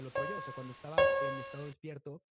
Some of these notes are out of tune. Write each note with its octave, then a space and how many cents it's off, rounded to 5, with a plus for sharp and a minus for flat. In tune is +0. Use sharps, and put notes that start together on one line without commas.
C#5 -40
C#5 -30